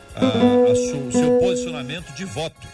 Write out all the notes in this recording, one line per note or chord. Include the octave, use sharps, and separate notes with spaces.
C4
A#3
B3
B3